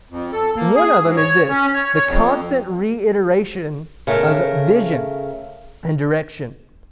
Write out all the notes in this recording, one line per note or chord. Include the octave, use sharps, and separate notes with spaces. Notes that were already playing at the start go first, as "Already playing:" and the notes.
F2
A4
A#3
G#4
G#2
C#5
C#4
C#5
C#5
F2
C#3 A3 A#4